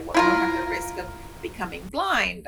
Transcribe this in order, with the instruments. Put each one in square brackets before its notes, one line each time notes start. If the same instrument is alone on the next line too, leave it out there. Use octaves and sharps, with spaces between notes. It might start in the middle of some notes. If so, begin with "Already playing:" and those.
[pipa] E4 F4 A#4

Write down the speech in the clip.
won't, have the risk of becoming blind.